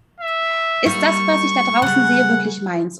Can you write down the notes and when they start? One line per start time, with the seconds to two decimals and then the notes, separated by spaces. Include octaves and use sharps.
0.20 E5
0.86 G3 A#3 D#4 C#6
1.82 C#3 G3 F#5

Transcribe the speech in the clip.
Ist das, was ich da draußen sehe, wirklich meins?